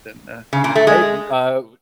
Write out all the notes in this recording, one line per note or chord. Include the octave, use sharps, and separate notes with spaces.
C#3
A#2
A3
G#3